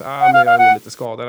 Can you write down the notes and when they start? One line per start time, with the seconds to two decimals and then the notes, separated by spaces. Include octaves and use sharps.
0.21 F#5
0.33 F5
0.46 F5
0.58 F#5